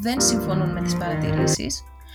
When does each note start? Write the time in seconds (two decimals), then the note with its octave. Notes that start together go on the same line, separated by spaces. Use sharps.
0.16 G2 F3 G3 A#3 F4
0.46 D#3
0.77 F3
1.07 D#3
1.36 F3 C4 G4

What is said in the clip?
δεν συμφωνούν με τις παρατηρήσεις